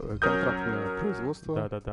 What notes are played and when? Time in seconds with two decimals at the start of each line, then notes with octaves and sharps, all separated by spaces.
0.22 F#3 C#4 A#4 D#6 G6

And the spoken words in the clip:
Э, контрактное производство. Да, да, да.